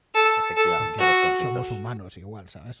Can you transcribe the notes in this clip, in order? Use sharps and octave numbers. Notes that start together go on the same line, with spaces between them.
A4
A4
F#4